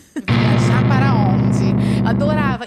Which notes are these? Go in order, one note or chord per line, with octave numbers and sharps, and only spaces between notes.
C2 A#2